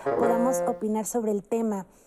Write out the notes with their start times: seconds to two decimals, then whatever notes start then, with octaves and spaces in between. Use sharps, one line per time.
0.06 C#3
0.11 A#2
0.16 E2
0.22 C#3
0.27 F3